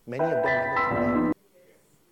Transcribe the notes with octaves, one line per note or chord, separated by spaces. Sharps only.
B4 E5 G5
G5 B5 A6 B6
C6 E6 B6
A#1 B3
D#4